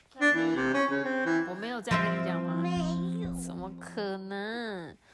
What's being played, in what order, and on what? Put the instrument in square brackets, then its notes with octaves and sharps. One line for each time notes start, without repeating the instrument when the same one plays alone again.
[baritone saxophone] D4
E3
C3
C#4
C#3
C4
E3
[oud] F3 C4 E5